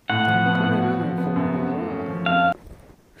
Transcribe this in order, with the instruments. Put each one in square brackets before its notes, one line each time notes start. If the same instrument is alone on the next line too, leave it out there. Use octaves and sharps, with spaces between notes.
[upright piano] A2 [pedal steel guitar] F#5
[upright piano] F3
B3
A2
F#4
F3
B3
F#2
F#4
A3
C#4
F3
[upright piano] F2 [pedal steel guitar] F5